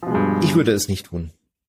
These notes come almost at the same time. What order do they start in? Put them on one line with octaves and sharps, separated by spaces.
F3 B2 G#3 G2